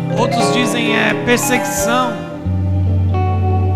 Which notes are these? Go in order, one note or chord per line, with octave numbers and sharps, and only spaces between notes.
C5
E3 C#5
E5
F5
C#3 G5
E3
C#3
C#3
F4
G#5
G3 G5
G#5
F4
F4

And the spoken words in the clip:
outros dizem é perseguição.